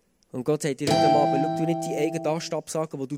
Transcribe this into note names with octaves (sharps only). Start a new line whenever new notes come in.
E3 G5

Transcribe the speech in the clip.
Und Gott sagt dir heute Abend, schau du nicht die eigene Anstab sagen, wo du